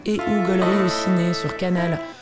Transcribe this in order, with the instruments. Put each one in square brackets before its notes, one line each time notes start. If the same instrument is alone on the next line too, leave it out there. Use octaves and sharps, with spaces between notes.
[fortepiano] F4 [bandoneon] A4 E5
[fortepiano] A2 D#5
E4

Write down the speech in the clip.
et ou gaulerie au ciné sur Canal,